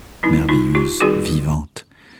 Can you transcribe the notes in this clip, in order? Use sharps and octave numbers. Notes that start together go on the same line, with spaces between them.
D#3 G3 C4 D#4 E4
D#4 F4
F4 G4
D#3 G3 C4 D#4 F#4 G#4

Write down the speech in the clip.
merveilleuse, vivante.